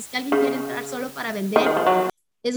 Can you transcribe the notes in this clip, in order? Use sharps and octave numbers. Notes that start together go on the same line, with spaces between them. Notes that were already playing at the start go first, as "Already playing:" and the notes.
C#3
D#3
D#3
F3
F#3